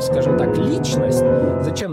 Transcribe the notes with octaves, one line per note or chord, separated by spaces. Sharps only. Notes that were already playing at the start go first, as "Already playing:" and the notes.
Already playing: F1 C5
E2
A#1 B4
G#2
E1
D2
E2 C5
B2
C5
F#1 B4
F#2